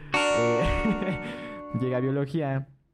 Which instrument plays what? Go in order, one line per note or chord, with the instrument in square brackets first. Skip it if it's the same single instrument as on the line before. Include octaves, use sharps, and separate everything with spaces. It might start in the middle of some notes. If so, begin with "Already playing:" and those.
[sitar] D4 [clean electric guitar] F#4 A#4